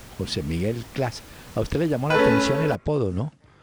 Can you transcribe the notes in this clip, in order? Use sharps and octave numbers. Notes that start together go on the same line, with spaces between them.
A3 C#4 B4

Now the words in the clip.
José Miguel Clas. A usted le llamó la atención el apodo, ¿no?